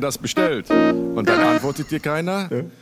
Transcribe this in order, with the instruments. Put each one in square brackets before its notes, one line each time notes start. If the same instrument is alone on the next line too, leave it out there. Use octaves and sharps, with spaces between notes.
[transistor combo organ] D#4
[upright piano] A#2 F3 A#3 C#4 [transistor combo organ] D#4
[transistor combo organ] F4
D#4